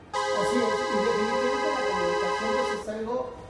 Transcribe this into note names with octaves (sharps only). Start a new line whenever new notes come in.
G#4 C5 B5